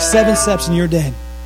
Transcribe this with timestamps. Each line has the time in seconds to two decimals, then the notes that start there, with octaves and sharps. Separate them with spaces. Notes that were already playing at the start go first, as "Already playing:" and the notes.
Already playing: E3
0.12 A3
0.32 C3